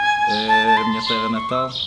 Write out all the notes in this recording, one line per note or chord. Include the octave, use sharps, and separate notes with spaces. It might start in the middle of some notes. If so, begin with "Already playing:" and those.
Already playing: G#5
A5
A5
C6
C6
C#6
E6